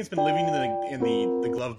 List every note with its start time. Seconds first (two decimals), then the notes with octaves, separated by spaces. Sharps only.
0.17 F4 D5 G5
1.00 C4 F4 A#4